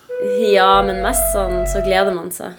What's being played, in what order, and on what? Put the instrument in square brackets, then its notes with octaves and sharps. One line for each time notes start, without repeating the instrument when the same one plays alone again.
[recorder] B4
[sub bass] F#1 [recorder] F5
[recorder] E5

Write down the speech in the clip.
Ja, men mest sånn så gleder man seg.